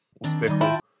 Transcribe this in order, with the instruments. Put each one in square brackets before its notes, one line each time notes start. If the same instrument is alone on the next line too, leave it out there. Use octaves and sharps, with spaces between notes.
[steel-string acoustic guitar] D#3 C4 D4
[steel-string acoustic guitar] D#3 D#5 G#5 [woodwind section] G3 D#4
[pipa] E4 [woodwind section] F4 G5 A5